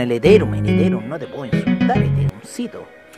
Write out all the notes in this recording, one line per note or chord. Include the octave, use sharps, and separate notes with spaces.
G#1 G#2 F#3
F#3
E3 G#3
F#3 B3
F#3 B3
F#1 F#2 C#3 E3 G#3